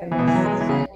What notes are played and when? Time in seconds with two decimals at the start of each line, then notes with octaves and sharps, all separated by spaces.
0.11 E3 B3
0.19 B2
0.28 E3
0.35 F#3
0.45 G#3
0.52 F#3
0.61 E3
0.69 C#3